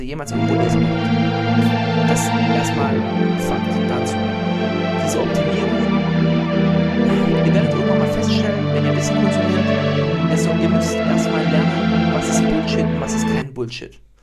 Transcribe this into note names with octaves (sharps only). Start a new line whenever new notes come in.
A2 E3 A#3 F5
G5
G5
A5
A#5
G2 F3 A3 A5
G5
G5
E5
E2 E3 G3 A#3 D5
D5
G2 D3 A3 D5
E5
D5
C#5
D5
F2 E3 A3 E5
E5
F5
G5
G5
E2 E3 A3
A5